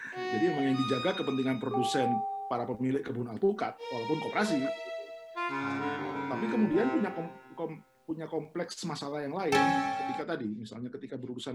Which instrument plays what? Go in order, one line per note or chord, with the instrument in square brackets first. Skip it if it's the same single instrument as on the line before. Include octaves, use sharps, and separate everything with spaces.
[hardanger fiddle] F#4
D#6
[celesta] G#4 G5
[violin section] A#4
E5
[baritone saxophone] F4
C#3
D3
D#2
C#3
A#2
C3
[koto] C#4 A4 [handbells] G5